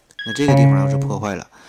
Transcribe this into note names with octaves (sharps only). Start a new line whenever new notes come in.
G#6
C#3